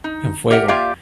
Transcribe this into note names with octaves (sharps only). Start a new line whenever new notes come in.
D#4
G4 A#4 D5 E5 F#5
A#3 F4 G4 D5 E5 F5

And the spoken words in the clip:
en fuego.